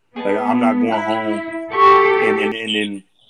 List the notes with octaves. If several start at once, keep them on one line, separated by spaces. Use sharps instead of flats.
B3 G#4 D#5 A5
E4 B5 F#6
F#4 G4 A4 C#6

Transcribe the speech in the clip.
Like I'm not going home and and and then